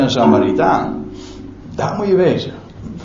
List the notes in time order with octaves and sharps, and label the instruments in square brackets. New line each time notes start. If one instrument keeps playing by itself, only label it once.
[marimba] C4 D4 D#4 F#4 A5 A#5